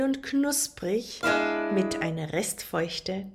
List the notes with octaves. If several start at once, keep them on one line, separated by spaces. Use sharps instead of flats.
G#3 D4 E4 F5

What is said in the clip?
und knusprig mit einer Restfeuchte